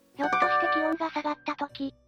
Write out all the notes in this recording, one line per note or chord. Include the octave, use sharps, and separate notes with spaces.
F#5
D6
D5